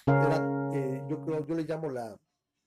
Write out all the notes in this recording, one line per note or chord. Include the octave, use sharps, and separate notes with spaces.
C#3 C#4 A#4 F5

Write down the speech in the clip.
Era, eh, yo creo, yo le llamo la